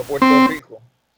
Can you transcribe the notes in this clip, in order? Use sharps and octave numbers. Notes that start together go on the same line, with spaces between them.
C4